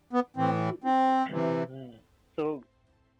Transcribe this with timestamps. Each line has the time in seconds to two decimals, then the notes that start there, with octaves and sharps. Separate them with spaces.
0.13 B3
0.36 A2 E3 C4
0.84 C4
1.31 C3 E3